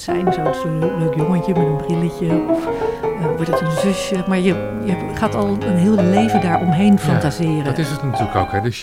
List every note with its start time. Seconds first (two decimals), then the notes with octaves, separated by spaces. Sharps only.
0.08 C4 F4
0.27 F#4
0.45 C4 C5
0.82 G#3 B4
1.19 F3 A4
1.56 C#3 G#4
1.93 E2
2.29 F#3 D#4
2.48 E4
2.67 C#3 A#4
2.81 A4
2.85 A#4
3.03 E3 A4
3.23 A#4
3.28 B4
3.40 B3
3.53 C5
3.77 G3 C#5
4.14 G3
4.51 G#2
4.88 D#3
5.25 G#2
5.61 G#2
5.98 G#2 D5
6.17 F#5
6.35 E3 G5
6.54 F#5
6.72 G#2
7.08 G#2
7.46 G#3
7.83 C#4
8.14 G5
8.20 G#3 F#5
8.38 G5